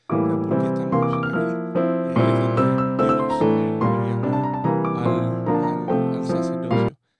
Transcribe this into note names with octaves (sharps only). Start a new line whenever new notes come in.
A2 E3 G3 A#3 E4 D6
C3 E3 G3 C4 E4
C3 E3 A#3 C6
D6
D6
F6
F3 A#3 E4 F6
F3 C4 E4
A#2 G3 C4 E4
C3 G3 C4 E6
E6
D3 A3 C4 E4 E6
E6
C6
A#5
A2 E3 A3 D4
A#2 G3 A#3 C6
C3 G3 D4
A5
A#5
A5
C3 E3 G3 A#3 A#5
D6
A#2 F3 C4 E4 C6
D3 F3 A#3 D4 A#5
A5
A#5
C3 F3 A3 C4 G5
F3 C4 E4
A#2 G3 A#3 F5